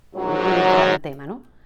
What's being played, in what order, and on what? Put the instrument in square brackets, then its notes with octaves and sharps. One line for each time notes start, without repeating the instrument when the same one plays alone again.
[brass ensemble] A#1 G#2 F#3